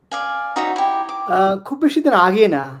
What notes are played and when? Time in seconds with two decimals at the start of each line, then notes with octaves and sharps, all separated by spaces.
0.11 D5 F5 G#5
0.56 D#4 F#4 C#5 E5
0.76 E4 G4
1.09 D6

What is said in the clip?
খুব বেশি দিন আগে না,